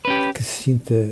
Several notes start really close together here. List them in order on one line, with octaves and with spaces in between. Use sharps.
B4 C#4 G4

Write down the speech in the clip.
que se sinta